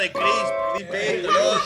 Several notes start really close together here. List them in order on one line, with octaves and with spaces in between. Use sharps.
C#5 D6 E5 C5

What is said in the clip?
de Crisp, Crisp esto, lo otro.